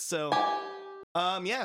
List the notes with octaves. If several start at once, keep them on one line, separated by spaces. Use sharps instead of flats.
G4 G#5